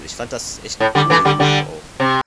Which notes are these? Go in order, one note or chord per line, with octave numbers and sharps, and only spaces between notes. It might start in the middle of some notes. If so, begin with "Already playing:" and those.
A2
D3 G3
E3 A3
D3 G3
D3 G3
C3